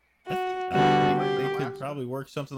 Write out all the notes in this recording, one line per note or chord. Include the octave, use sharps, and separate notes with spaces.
F#4
D3 G3 B3 F#4
G4